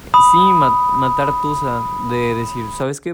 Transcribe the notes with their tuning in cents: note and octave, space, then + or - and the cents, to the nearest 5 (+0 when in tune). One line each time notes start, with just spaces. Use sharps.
B5 +0 D#6 +0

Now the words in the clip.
sí, ma- matar tusa, de decir, ¿sabes qué?